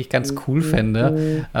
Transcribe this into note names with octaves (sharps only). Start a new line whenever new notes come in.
C#3
D#3
D#3